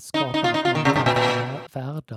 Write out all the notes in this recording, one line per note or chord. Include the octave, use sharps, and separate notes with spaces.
D#4
D#4
F4
D#4
F4
D#3
C3
G2
A#2
A#2